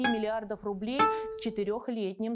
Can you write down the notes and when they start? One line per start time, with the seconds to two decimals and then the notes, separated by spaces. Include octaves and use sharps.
0.04 G#5
0.99 A4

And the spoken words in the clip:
миллиардов рублей с четырехлетним